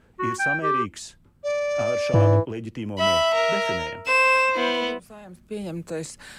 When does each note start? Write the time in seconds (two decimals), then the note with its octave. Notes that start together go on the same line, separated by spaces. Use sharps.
0.19 F#4
0.39 G5
0.63 G4
1.43 D5
2.14 G#2 E3
2.99 E5 B5
3.34 A#4
4.07 C5 E7
4.55 B3 E4